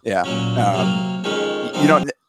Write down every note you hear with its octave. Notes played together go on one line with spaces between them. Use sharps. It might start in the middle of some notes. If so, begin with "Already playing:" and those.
A#2 F#3 C#4
C3 F#3 A#3
F2 D#3 G#3 C#4
F#2 F3 C4 D#4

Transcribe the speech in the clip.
Yeah. Um y- you don't